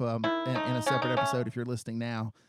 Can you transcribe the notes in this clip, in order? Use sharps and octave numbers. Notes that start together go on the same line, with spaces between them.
D#3 E4
A3 D#4
D#3 C#4
D#4
A3 C#4